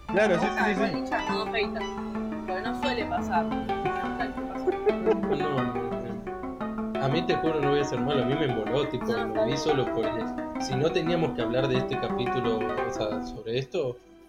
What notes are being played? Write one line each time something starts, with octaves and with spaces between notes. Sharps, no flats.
A3 A5
G5
A3 F#5
D#5
F#4 G5
F#4
C4
C4
D#4 A5
B5
G3 A5
G4
A3
G4 B5
A3
A3
D#4
F#4
B3
B3 A5
D#4
A3
A3
C4 G5
G4 G5
F#4 F#5
G5
B3 F#5
C4 F#5
C4
C4
G4
A3 E5
E4
G3
F#4
B3 D#5
G4
G3 E5
G3
F#4
C4
A3 D#5
A3
F#4 E5
B3
F#4
D#4
F#4
D#4
B3
B3 D#5
E5
E4 F#5
G4 F#5
D#4 F#5
D#4
A3
G4
D#4
D#4
G4 F#5
E4
D#4 E5
B3
D#4
C4 G5
G3 F#5
F#4
B3
B3
E4
E4
G3 E5
F#4
G3
F#4
B3
F#4
D#5
G4 C5
E4
B3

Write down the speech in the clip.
Claro, Me sí, gusta sí, igual sí. Modo hater. Porque no suele pasar. Me gusta que esté pasando. No, no, me- me- a mí te juro, no voy a ser malo, a mí me emboló, tipo, No, lo vi bien. solo porque si no teníamos que hablar de este capítulo, o sea, sobre esto,